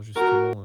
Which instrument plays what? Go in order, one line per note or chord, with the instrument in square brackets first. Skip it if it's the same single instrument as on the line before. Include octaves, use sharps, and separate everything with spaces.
[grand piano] F#4 [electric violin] A#4